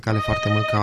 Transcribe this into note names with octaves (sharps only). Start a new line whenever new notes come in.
D#5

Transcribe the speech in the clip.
cale foarte mult că au